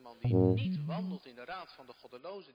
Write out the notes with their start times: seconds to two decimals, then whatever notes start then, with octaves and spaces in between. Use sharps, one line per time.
0.24 B2
0.31 F#2 A2
0.65 F#3
0.76 D3
0.87 E3
0.98 F#3